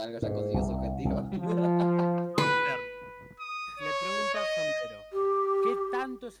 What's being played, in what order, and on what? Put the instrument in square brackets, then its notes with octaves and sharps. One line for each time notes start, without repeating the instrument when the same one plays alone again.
[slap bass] G#2
C2
C2
[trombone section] F3
[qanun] B4
[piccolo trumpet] D#6
C#5
D#5
[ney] G4